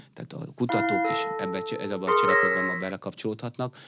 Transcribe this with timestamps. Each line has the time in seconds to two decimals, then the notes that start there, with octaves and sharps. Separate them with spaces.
0.69 E4 F5
1.04 A4
2.07 G#4 A#4 C6
2.27 C#5 E6 A#6 B6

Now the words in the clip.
Tehát a kutatók is ebbe, ebbe a csereprogramba belekapcsolódhatnak.